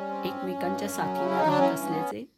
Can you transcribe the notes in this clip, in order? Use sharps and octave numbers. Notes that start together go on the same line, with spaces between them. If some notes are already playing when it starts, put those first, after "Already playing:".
Already playing: G3 C#4
C4
G2
G2
G2
F#2
F#2
F#3
C#3
F#3 E4
D#4
F#3 D4
E3 C#4
G2
B3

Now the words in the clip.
एकमेकांच्या साथीनं राहत असल्याचे